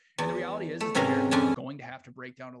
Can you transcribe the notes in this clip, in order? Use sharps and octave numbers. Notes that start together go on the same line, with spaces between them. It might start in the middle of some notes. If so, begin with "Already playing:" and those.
E2
A3
G#2 C3 E3 C#4 A#4
F2 C#4 D4 G#5